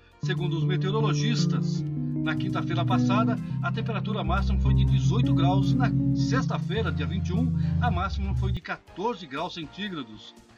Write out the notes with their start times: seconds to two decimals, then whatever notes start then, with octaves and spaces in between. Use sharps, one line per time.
0.23 D3
0.43 D3
0.62 D3
0.82 D3
1.00 D3
1.20 D3
1.39 F3
1.58 D3
1.77 D#4
1.97 B3
2.16 D#4
2.35 B2
2.53 G3
2.73 B2
2.92 B3
3.12 G3
3.31 E3
3.50 C3
3.69 G3
3.88 G3
4.07 G3
4.27 C2
4.47 C2
4.65 C3
4.84 C#3
5.04 F3
5.23 C#4
5.42 C#3
5.61 F3
5.81 A3
6.00 C#4
6.19 C#3
6.38 E3
6.58 C#3
6.77 F2
6.96 E3
7.15 F2
7.34 E3
7.54 C#3
7.73 F2
7.92 C#2
8.11 C#2
8.31 B2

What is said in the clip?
Segundo os meteorologistas, na quinta-feira passada, a temperatura máxima foi de 18 graus e na sexta-feira, dia 21, a máxima foi de 14 graus centígrados.